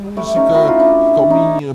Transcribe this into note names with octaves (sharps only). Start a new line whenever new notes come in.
G3 A3
C#4 D#4
E4 F#4
D#4 F4
D4 E4
C#4 D#4